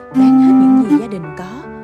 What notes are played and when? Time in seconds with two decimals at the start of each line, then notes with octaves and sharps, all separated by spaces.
0.15 C4
0.89 D4